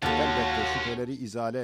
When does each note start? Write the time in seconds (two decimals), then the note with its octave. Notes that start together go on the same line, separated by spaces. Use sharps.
0.02 D#2 C#4 F4 F#4 A4 A5